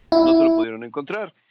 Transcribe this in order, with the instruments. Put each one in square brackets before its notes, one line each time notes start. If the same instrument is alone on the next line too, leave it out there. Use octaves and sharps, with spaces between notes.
[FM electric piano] E4